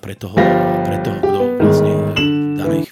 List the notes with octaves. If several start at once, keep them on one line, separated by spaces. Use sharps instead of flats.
G1 F3 G3 G4 F5 A#6
G4
B3
G1 G#2 D#3
D3 E7 F#7
D3 E3